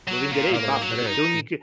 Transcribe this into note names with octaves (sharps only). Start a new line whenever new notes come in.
F#3
A#2
A#3
F#3
D#4